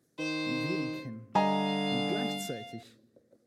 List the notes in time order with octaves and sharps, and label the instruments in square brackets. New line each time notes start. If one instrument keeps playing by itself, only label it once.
[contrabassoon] D#3 [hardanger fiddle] C5
[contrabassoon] D3 [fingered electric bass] G3 [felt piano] D#5 G#5 A#5 [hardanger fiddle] F5